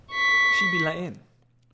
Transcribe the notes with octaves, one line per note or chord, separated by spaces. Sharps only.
C#6 B6